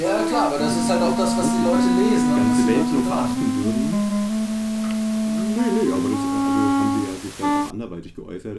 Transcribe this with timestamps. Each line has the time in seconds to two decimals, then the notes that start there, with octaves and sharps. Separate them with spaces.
0.04 E4
0.19 E4
0.32 D4
0.60 A#3
1.16 A#3
1.71 B3
2.81 B3
3.36 C4
3.64 A3
3.92 G#3
4.10 G#3
4.29 A3
4.47 A3
5.58 A#3
5.85 C4
6.13 C#4
7.43 D4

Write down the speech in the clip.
Ja, klar, aber das ist halt auch das, was die Leute lesen. Die ganze Welt nur verachten würden. Nö, nö, aber das also haben sie ja sich dann auch anderweitig geäußert.